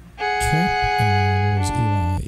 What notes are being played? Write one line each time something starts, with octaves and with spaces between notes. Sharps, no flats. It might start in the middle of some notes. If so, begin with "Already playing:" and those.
G#4 F#5
D4